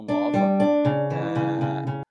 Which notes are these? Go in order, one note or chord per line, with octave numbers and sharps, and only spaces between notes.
D4
G3
D4
C#3
E3
C#3
C#3
C#3